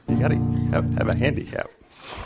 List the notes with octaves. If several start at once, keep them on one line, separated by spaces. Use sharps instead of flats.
F1 A#2 D3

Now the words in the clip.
You got to have, have a handicap.